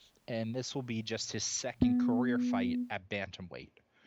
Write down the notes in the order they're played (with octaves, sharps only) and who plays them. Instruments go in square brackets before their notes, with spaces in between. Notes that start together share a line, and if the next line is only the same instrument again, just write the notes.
[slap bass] B3